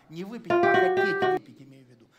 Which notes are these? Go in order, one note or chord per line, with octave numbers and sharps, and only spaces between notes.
F4
G4
F#4
G4
F#4